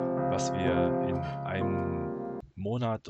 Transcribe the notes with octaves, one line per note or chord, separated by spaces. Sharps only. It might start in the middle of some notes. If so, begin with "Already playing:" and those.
Already playing: C#2 C3 F3
C#2
C3 F3
C#2
C3 G3 A#3 F4
C#2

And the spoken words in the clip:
was wir in einem Monat